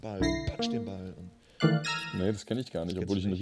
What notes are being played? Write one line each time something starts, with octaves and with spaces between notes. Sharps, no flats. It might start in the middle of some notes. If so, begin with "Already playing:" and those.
B1 D3 E4 A#6 C7
A#3
D#3 E3 A3 D5 F5 F#6
A#5 E6 F6 G#6 A#6 D#7